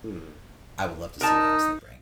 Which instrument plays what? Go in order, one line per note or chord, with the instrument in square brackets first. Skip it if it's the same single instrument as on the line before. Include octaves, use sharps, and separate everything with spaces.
[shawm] D#4 [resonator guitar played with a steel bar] A#4 A5